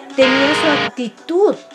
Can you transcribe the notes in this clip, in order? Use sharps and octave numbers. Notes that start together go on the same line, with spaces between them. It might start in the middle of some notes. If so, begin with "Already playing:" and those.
G#3 A#3